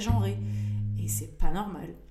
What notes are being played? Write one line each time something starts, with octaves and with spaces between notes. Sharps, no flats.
G#2